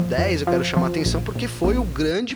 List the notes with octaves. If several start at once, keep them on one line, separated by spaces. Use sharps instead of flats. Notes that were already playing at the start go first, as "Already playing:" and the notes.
Already playing: F3
F2
F3
F3
A#1
A#1
A#1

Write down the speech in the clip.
10 eu quero chamar atenção porque foi o grande